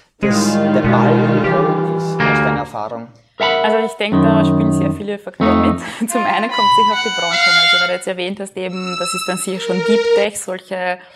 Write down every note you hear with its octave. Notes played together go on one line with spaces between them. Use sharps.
A2 D#3 G3 G#3 F4
B2 G#3
E3 G4
D2 A#3
A#4 E5 F#5 A#5 B5
F#2 D#3
F2 A3 D#4
F4
B5
F#5
F5
E6
A#4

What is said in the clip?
das, der Ball im Rollen ist, aus deiner Erfahrung? Also ich denke, da spielen sehr viele Faktoren mit. Zum einen kommt sicher auf die Branche an. Also weil du jetzt erwähnt hast, eben, das ist dann sicher schon Deep Tech, solche